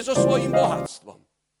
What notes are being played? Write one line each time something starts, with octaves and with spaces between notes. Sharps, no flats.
C#2 C#3 E3 G3 A#3 C5 D5
D#5 F5